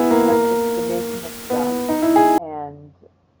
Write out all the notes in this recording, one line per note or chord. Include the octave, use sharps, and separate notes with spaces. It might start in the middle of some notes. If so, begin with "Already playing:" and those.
Already playing: B3 E4 G#4
A#3
A#3
B3
D#4
E4
G#4